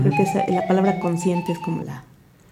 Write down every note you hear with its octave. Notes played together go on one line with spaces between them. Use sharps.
E3 G#5
G5
G5
F#5
E5
F#3 F5
F3
E3 F#5
F3
A5
A5
A5
A#5
A5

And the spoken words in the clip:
Creo que esa- la palabra consciente es como la,